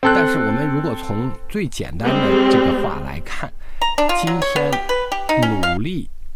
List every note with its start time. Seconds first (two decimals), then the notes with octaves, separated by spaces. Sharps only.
0.03 C4 A4 F#6
2.02 G3 G#3 C4 G4
3.82 A#5
3.98 D4
4.09 F4
4.27 F#3
4.42 C#5
4.56 B3
4.73 G4
4.89 B4
5.12 G4
5.29 D#4
5.42 C#4
5.63 F5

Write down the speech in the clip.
但是我们如果从最简单的这个话来看，今天努力